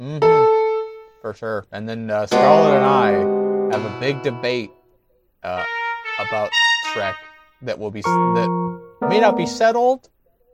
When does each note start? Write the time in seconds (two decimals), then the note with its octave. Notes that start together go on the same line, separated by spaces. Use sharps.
0.22 A4
2.31 D3 G#3 B3 C4 F#4 G4
3.73 B2 E4
5.56 A#4
6.05 A4
6.53 A#5
6.84 D#4
8.04 F3 A#4 C#6
9.02 A3 B3 A#4 D5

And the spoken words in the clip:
Mm-hmm. for sure. And then uh, Scarlett and I have a big debate uh, about Shrek that will be that may not be settled